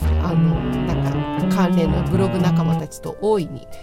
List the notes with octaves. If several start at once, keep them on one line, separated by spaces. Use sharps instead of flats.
D#2
E3
B1
C#3
D3
F#3
C#2
A#2
E3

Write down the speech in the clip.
あのなんか関連のブログ仲間たちと大いに